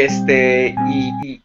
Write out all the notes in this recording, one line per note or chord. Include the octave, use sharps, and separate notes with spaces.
A#2 G3 C4 G5
A#2 G3 C4 G#5